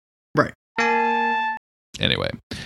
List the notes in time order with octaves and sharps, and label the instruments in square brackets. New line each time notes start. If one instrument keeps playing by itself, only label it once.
[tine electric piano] A#3 G#5 [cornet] A5